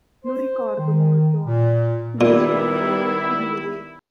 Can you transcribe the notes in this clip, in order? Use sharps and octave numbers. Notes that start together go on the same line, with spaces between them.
C5
D#3
A#2
A#2 D#3 G3 B3 E4